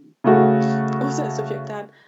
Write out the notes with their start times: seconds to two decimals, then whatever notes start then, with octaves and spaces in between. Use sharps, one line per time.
0.24 C#3 A3 F#4